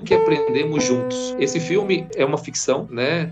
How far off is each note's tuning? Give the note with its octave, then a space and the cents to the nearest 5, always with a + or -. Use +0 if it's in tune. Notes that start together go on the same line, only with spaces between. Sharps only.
A4 +20
B3 +40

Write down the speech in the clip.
que Aprendemos Juntos. Esse filme é uma ficção, né?